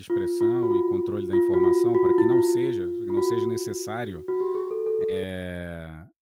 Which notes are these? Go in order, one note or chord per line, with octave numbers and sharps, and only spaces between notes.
F4
F4
F#4
F4
F4
F#4
F4
F#4
F4
E4
F4
F4
F#4
F#4
G4
G#4
A4
A4
A4